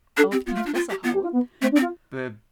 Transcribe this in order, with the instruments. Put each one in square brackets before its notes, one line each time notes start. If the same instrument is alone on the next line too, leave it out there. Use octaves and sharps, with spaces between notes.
[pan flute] D4 [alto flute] A4
[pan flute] C4 [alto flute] G4
[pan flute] B3 [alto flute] F4
[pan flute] A3
D4
F4
G4
[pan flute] B3 [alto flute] F4
[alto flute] G4
F4
B3
[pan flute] A3 [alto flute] C4
[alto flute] D4
[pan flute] C4
[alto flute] F4